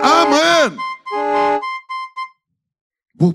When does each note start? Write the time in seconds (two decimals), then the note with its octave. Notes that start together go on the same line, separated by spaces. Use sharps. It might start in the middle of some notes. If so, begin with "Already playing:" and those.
Already playing: D4 G#4
0.09 G5
0.23 C6
0.30 A#5
0.50 C6
0.78 C6
1.07 C6
1.12 D4 G#4
1.34 C6
1.62 C6
1.90 C6
2.17 C6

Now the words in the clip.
Амен. Бог